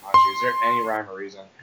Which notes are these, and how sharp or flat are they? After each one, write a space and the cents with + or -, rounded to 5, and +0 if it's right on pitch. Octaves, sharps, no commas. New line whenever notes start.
C6 +10